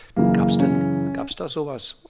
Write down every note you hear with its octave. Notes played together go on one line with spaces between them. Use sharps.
F#2 C#3 E3 A#3
C#4